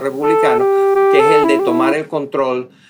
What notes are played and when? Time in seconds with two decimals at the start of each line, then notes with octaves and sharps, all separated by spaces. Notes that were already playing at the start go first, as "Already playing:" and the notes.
0.22 A4
0.59 G4
0.95 G4
1.19 A4
1.44 E4
1.60 G4
1.68 E4